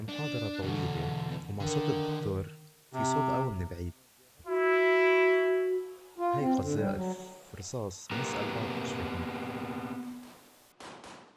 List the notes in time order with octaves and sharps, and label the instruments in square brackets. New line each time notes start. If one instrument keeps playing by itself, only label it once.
[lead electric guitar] D4
[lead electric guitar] E2 B2 [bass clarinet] D3
[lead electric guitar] D3 [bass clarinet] D#3
[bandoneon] C3
[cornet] E4 [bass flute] F#4
[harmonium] F4
C4
D3
G3
F#3
[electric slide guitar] A#3 B3 G4 A#4 A#5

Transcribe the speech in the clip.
محاضرة طويلة ومع صوت الدكتور في صوت قوي من بعيد. هاي قذائف رصاص بنسأل بعض مش فاهمين.